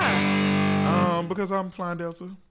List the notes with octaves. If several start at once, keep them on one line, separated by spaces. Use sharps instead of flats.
G2 D3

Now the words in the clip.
don't care. Um, because I'm flying Delta